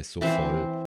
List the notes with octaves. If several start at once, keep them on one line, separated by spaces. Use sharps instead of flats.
E3 C4 C5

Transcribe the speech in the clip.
ist so voll,